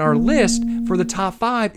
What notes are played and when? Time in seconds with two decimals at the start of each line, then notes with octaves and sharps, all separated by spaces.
0.05 A#3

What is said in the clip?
our list for the top five